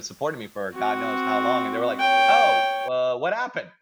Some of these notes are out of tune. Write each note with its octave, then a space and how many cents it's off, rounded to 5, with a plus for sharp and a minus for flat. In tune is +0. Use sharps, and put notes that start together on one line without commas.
C4 +0 F#4 +0
C#5 +0 G5 +0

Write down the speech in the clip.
supporting me for God knows how long. And they were like, oh, uh, what happened?